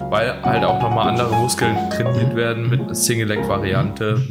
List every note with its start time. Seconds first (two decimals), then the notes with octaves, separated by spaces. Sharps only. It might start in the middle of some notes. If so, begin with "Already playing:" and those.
Already playing: C#2 C#3 F#3 F5
0.44 C#2 C#3 F#3 F#5
0.56 G#5
0.68 F#5
0.80 G#5
0.91 F#5
1.03 F#2 F3 G#3 F#5
1.32 G#5
1.61 F#2 F3 G#3 G#5
1.76 F#5
1.91 D#5
2.06 C#5
2.21 A#2 F3 G#3
2.78 A#2 F3 G#3
3.36 C#2 C#3 F3 G#3 A#4